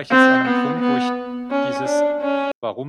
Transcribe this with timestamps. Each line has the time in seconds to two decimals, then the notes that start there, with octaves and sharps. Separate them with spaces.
0.10 C4
0.45 B3
0.80 B3
1.51 C#4
1.86 D4
2.21 C#4